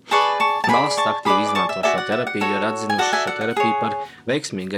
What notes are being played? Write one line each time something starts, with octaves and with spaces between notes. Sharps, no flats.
G#4 B4 D5 A5 C#6
A5 C#6
A5
G#4 B4 D5 G#5 B5
B5
A5 C#6
G#4 B4 D5 B5 D6
D6
A5 C#6
E5
F#4 A4 D5 E5 G#5
F#5
E5
F#5
F#4 A4 C#5
G#5
F#4 A4 D5 F#5 A5
E5 G#5
F#5
F#5
G#4 C#5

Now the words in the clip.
valsts aktīvi izmanto šo terapiju, jo ir atzinuši šo terapiju par veiksmīgu.